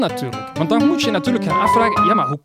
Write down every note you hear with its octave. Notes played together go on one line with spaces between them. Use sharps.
B3
C4
D4
C#4
C#4
G3
F#3 C6
B5
G#3
C6
G#3 D#6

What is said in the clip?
natuurlijk. Want dan moet je natuurlijk gaan afvragen, ja, maar hoe